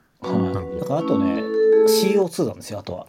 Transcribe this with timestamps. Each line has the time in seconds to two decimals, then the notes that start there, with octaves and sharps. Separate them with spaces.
0.24 F#3 C#4 F#4 B4
0.98 A3 C#4 E4
1.36 A4
1.54 A4
1.72 A3 E4 G#4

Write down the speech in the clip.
はい。なるほどだからあとね、CO2 なんですよ、あとは。